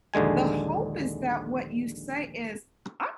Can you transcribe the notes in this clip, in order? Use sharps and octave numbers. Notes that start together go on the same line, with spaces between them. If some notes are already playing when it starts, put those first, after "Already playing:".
A#1 D#2 D3 G#3 G#5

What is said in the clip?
the hope is that what you say is, I'm